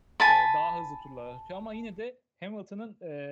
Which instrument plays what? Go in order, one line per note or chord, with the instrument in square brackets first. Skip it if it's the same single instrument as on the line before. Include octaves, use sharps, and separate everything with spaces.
[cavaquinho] G#5 A5 B5